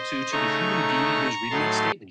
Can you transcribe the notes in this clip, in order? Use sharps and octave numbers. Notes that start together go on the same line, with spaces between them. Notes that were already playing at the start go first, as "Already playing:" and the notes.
Already playing: C5 D#5
C#3 A3 D#4 A#5 C#6
A2 F#3 A3 D#4 A5 C6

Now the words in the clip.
to to the human being who is reading that statement.